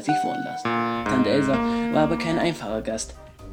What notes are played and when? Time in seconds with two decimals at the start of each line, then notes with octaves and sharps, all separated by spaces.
0.09 F#5
0.65 A#2
1.06 G#2
1.53 A#3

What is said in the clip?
sich wohnen lassen. Tante Elsa war aber kein einfacher Gast.